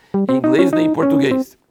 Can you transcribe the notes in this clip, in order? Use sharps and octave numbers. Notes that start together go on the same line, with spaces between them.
G3
C4
D#4
C#4
D#4
C#4
C4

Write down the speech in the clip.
em inglês nem em português.